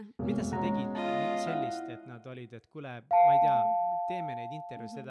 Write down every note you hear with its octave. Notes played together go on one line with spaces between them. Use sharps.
B1 F2 G#2 C3 A#3 G#4
B2 G#3 C#4 F#5 A#5
F4 D#5 A5
E4 F5 F#5
F5 A5